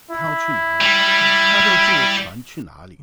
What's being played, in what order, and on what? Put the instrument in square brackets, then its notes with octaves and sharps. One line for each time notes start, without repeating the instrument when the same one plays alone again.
[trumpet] E4
[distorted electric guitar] G3